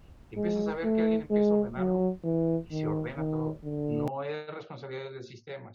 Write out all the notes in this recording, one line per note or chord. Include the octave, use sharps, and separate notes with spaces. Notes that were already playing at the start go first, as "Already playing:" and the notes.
G#3
A3
G#3
F#3
E3
D#3
D#3
D3